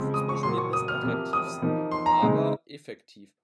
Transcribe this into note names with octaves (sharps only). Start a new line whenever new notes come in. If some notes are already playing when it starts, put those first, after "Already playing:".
Already playing: C#3 F3 G#3 C4
D#6
C#6
A#2 F#3 A#3 C6
C#6
D#6
F6
C3 F3 A#3
D#6
C3 F3 A#3 D#4
C6
A#5
C#3 G#3 C4 D#4